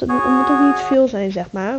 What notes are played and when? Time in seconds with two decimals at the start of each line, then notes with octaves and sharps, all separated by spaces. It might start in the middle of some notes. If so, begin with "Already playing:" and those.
0.09 F#4 G#4 C#5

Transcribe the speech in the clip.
Het, moet ook niet veel zijn, zeg maar.